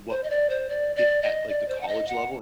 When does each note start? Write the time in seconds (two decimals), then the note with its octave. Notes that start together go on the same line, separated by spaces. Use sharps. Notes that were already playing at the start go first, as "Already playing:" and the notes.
0.10 C5
0.24 D#5
0.30 D5
0.50 C5
0.69 D5
0.96 D5
1.22 D#5
1.49 D5
1.68 C5
1.81 F#5
1.88 D#5
2.08 F#5